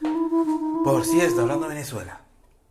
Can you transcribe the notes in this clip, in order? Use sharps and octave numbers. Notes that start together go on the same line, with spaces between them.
D#4
E4
E4
D#4
D#4
E4
E4
E4
F4
E4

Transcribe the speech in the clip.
Por cierto, hablando de Venezuela,